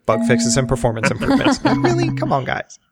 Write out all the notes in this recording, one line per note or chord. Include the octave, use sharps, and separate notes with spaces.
A#3 E5
C3 C#4